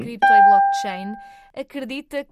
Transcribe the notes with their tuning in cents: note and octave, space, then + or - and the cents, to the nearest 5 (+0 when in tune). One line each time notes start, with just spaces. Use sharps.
G5 +20